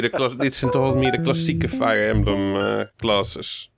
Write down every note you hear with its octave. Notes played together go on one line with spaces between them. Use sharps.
B4
C#5
F#5
E3
C4
B6
A1
D4
F6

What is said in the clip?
de dit zijn toch wat meer de klassieke Fire Emblem eh, classes.